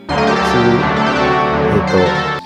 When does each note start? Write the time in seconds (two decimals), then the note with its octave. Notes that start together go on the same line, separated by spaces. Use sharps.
0.09 D2 D3 F#3 A#3 C6
0.18 D#5
0.27 G4
0.36 A4
0.45 G4
0.80 D2 C3 F#3 A3 D4
0.96 A4
1.06 G4
1.16 F#4
1.52 D#2 D3 F#3
1.87 C5
1.97 A4
2.06 A#4
2.15 A4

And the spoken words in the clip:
C、えっ、と、